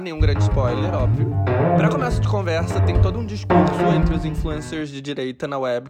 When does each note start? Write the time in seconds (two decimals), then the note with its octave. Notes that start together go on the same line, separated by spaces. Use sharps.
0.20 G2
0.35 G#2
0.51 B2
0.64 G2
0.67 G#2
0.83 G2
0.99 G#2
1.16 D3
1.31 G2
1.47 B2
1.64 F3
1.75 D#3
1.87 D3
1.99 B2
2.11 G#2
2.58 F2
2.70 G2
2.83 F2
2.95 G2
3.50 F3
3.57 D#3
3.65 D3
3.79 F3
3.89 D#3
4.03 D#3
4.14 D#3
4.26 D3
4.38 D3
4.50 B2